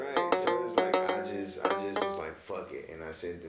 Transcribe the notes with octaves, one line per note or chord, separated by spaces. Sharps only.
F3
F#3
F3
F#3
F#3
F#3
F#3
G3
G#3
G3